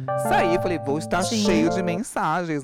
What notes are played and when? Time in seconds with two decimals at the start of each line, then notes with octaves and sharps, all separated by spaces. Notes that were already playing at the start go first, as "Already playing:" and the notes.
Already playing: C3
0.08 D5 G5
0.25 A3 F5 A5
0.41 D5 G5
0.58 A2
0.90 A3
1.23 A2 C5 F5
1.45 A4 D5
1.56 A3
1.67 C5 F5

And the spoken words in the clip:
Saí, falei, vou estar Sim. cheio de mensagens.